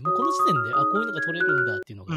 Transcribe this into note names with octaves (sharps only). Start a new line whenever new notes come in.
F#4 C#5 D#6
C#6
D#6
F6
D#4 G#4 C#5 D#6
F6
G#6
F#4 C#5 F#6
F6
F#6